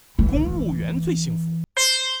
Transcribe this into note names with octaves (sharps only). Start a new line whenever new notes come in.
E3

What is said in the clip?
公务员最幸福；